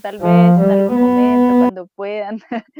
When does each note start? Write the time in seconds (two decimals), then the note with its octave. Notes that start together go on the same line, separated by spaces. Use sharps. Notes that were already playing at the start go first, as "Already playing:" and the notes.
0.22 F3
0.60 G3
0.96 B3